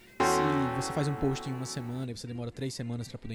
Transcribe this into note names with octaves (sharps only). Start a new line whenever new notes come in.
E2 C#4 F#4 A4 G5 C6